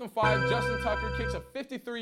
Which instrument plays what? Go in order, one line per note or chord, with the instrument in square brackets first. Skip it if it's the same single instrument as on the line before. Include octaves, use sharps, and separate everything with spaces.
[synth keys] C2 B4 E6 G6 D7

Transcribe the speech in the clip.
and five, Justin Tucker kicks a 53